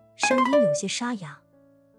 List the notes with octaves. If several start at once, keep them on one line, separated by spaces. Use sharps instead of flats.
G#5
C5
C6
B5
D5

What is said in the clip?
声音有些沙哑